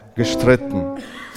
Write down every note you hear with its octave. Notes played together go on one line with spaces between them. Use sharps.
D#2 C4 E4
C#4